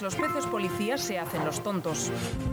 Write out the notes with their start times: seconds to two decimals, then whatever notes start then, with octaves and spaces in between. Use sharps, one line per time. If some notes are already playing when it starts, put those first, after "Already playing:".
0.19 F4 E6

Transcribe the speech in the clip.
los peces policías se hacen los tontos.